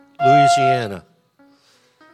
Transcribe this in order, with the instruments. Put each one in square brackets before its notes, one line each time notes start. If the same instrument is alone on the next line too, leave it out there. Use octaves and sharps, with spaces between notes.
[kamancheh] F5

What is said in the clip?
Louisiana.